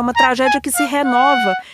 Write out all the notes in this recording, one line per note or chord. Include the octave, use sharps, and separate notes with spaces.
A#5
G#5
F5
F#5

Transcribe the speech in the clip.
Uma tragédia que se renova